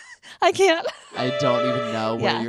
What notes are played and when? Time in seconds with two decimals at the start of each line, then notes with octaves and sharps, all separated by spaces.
1.13 G#4 D5 E5